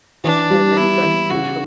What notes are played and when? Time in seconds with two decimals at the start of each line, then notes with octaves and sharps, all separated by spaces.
0.24 E3 D4
0.50 G3
0.77 B3 E4
1.04 E3
1.30 C#3 F#4